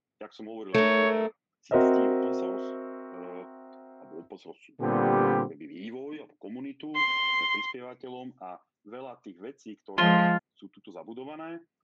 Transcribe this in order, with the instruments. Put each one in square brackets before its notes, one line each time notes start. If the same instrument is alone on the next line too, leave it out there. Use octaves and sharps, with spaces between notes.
[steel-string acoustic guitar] A3 A#4 [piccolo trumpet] C#5
[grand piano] C4 F#4 A#4 C5 D#5 E5
[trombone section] A#2 D3 G3 B3 C4 G4
[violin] C6
[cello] F3 G#3 [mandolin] F4